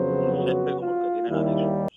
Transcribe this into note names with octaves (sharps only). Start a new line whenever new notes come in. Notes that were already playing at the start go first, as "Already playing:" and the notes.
Already playing: F2 C#3 F#3 B3 C5
F#4
F4
D#2 D#3 G3 A#3 E4